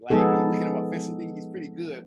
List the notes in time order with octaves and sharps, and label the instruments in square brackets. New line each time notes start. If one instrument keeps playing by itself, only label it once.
[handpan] F3 G#3 B3 D#4 G#4 A4